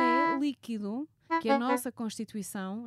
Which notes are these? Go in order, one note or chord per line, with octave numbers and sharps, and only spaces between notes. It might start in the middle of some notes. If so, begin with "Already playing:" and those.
Already playing: E4
E4
C#4
B3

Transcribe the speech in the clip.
é líquido que a nossa Constituição